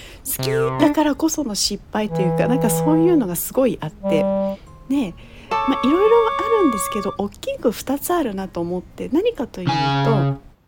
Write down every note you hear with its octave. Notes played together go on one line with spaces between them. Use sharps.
C3
D4
E3
G3
A4 C#5 A5 D6
C#3 G#5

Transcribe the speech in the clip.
好きだからこその失敗というかなんかそういうのがすごいあってね まあいろいろあるんですけど大きく2つあるなと思って何かというと